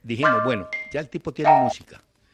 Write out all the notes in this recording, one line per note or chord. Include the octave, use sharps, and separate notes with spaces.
D#5 C6 D6 F6 G6 A6
C7
D#5 E5 F#5 G5 A5 A#5